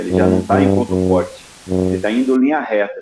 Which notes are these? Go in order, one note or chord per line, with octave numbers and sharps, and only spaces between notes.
F#2
G2
F#2
F#2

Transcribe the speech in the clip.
Ele já não está em ponto forte. Ele está indo linha reta.